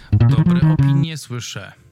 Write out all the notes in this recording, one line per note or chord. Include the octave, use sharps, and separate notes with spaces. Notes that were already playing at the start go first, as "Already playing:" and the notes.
G#2
A#2
C#3
D#3
F3
D#3
C#3